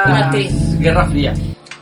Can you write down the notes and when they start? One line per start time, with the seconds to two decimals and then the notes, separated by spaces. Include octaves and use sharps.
0.05 C#3 C#4
0.50 F#1 D2 E3